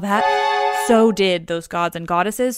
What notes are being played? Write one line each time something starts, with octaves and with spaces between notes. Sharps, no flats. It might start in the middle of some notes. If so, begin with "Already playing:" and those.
G#4 C#5 F#5 A5